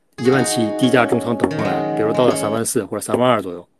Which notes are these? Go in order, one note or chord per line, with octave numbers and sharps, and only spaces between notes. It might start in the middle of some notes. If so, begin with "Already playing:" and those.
G#4
F#4
D#4
F#4
C#4
D#3
F#3
G#3
G#3
C#4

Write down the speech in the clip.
一万七低价中仓等风来，比如到了三万四或者三万二左右，